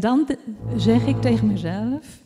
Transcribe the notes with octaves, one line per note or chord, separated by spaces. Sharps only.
A1 A#2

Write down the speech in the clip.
dan zeg ik tegen mezelf,